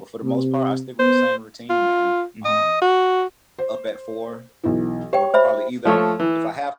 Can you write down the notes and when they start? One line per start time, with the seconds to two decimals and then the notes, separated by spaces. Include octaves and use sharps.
0.23 C3
0.99 B3 C5
1.69 F4
2.45 D#5
2.81 F#4
3.59 C5
4.64 B1 E3
5.13 G4 C#5 G5
5.34 C5 E5 B5
5.85 F3 A3 C#5
6.20 E3